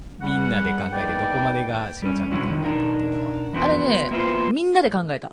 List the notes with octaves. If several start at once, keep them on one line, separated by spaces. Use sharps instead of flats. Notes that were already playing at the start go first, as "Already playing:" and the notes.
E2 G3 F#5
E2 D#3 G3 A#3 D5 G5
G3 C#4
B2 D3 E3 F#3 G#3 F#4
D#3
B2 D4 D#4 A#4
E3 B3 C4 F#4
A#3 B3 E4 F4 B4 C5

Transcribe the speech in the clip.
みんなで考えて、どこまでがしおちゃんが考えてっていうのはあるんですか？みんなで考えた。